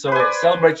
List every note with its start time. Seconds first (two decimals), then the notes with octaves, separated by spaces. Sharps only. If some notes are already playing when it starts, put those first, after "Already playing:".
0.08 C5
0.12 B4
0.16 G#5
0.19 D5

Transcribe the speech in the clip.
So celebrate